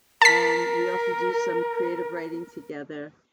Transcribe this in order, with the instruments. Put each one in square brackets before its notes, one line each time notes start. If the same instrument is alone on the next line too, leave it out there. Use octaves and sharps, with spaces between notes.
[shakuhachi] A#4 [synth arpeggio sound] A5 B6